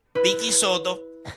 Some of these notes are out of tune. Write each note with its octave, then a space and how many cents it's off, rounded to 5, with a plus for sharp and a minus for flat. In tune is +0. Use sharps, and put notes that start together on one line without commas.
E4 -15 B4 -5 B5 +35